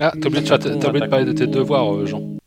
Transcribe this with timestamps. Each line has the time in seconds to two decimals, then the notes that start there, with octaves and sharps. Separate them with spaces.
0.14 D#3
0.40 G#3 C#4
0.67 D#3
0.94 G#3 C#4
1.20 D#3
1.47 G#3 C#4
1.73 D#3
2.00 G#3 C#4